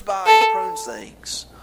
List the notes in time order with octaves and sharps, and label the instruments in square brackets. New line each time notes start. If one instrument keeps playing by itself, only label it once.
[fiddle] A4